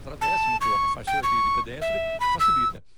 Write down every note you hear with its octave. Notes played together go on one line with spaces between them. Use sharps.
A5
C#6
G5
C#6
E5
B5
E6